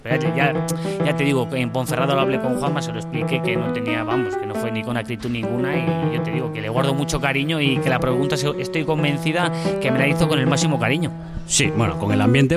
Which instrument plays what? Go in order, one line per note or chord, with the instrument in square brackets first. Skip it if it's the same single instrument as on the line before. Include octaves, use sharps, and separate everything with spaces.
[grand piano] D#3
E3
D#3
E3
E3
G3
E3
D#3
E3
F#3
G3
A3
B3
G3
E3
D#3
E3
E3
F#3
E3
B3
D#4
F#4
G4
A3
G3
F#3
E3
E3
D#3
E3
D#3
E3
D#3
D#3
E3
E3
F#3
F#3
E3
E3
G3
A3
E3
E3
D#3
D#3
E3
E3
D#3
E3
C4
B3